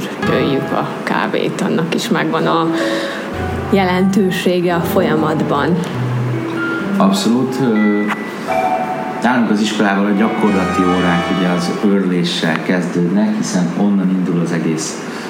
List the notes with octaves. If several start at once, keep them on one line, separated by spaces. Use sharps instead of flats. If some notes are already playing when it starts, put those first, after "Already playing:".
E3 G#4
E4
C#5
F2 A#2 C#3 F#4 G4
C4 D#4 E4 G4
A#2 G3 G#3 C#4 F4 F#4
D#3 E3 G#3 A#3 C#4 D#4
D3 E3 G3 D4
D4 D#4 A4
B2 A4 A#4 A5
B2
E4
F6
G3
G#5
B6
E5 F#5 A5 D7
C3 F#3 F#4
F2 D#5 G5 D#6
E4 D5 C#6
G5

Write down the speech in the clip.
őrjük a kávét, annak is megvan a jelentősége a folyamatban. Abszolút. Nálunk az iskolában a gyakorlati órák ugye az őrléssel kezdődnek, hiszen onnan indul az egész